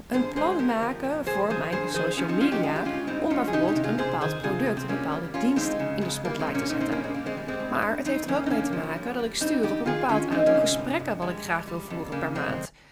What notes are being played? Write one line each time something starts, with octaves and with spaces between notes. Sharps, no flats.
G2 G#4 C5
G#3 G#4 C5
F3 G4 A#4
F3
A#2
A#2 G#4 C5
F3 G#4 C5
G2 G#4 C5
F3 G#4 C5
F3 C#4 F4
C4 D#4
G#3 C#4 F4
D#4 G4
G2 F4 G#4
G4
G#3 C#4 F4
G2 C4 D#4
G2 C#4 F4
G#4
C3 D#4 G4
D#4 G4
C3
F4 G#4
C3 G#4 C5
D#3 G#4 C5
C3 F4 G#4
G3
C4
G3 A#3 C#4
G3
F2 C#4 F4
G#3 C4 D#4
C#3
F2 G#3
G3 A#3
G#3 C4
A#2
A#3 C#4
A#2 C4 D#4
C4 D#4
G3 A#3 C#4
G#3 C4
G3 A#3
G#3 C4
G3
G#3 C4
G2
G2
F2 C4 D#4
F2 A#3 C#4
D#4
C3 A#3 C#4
F3
G3
G3
G3 C4 D#4
F2 D#4 G4
D#3 F4 G#4
D#3 C#4 F4
G#3 C4 D#4
A#3 C#4
C3
G2
G2
G3 G#3
G3
G3
F2
C#3 A#3
F2 G#3 C4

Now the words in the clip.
Een plan maken voor mijn social media om bijvoorbeeld een bepaald product, een bepaalde dienst in de spotlight te zetten. Maar het heeft er ook mee te maken dat ik stuur op een bepaald aantal gesprekken wat ik graag wil voeren per maand.